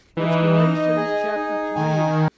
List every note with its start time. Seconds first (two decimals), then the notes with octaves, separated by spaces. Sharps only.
0.17 E3 D#4
0.57 D#5
0.96 G#4
1.35 D#4
1.75 D#3 G#5